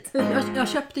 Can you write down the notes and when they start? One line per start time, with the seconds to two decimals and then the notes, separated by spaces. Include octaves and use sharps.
0.19 G#2 F3 G#3 D#5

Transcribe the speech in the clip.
jag, jag köpte